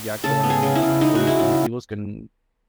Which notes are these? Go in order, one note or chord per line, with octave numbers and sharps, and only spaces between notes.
C#3 A4
B3
G#4
C#3
E4
C#3
G#3 D#4
F#4
G#3
E4
C#3